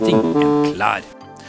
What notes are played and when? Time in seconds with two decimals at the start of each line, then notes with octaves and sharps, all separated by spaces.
0.01 A2
0.12 A2
0.23 E2
0.34 D3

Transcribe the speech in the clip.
ting enn klær.